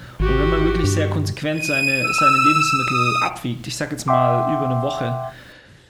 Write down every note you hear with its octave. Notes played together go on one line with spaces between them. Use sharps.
G#1 F#4 G4
G2
D#7
E6
D#6
E5 F#5 G5 C6 D6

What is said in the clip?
und wenn man wirklich sehr konsequent seine, seine Lebensmittel abwiegt, ich sage jetzt mal über eine Woche,